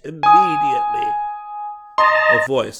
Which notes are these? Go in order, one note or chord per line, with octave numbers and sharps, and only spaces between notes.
G#5 D#6
D#5 A5 A#5 C6